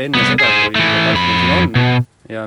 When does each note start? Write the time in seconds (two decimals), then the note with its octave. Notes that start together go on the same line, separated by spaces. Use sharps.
0.15 C2 B3
0.40 G#4 C5
0.76 E3 A3
1.14 F2 B5
1.75 B2